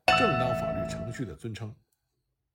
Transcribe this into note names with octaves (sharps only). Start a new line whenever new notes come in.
D#1 A1 E5 F#5 E6 A6 E7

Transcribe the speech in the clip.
正当法律程序的尊称。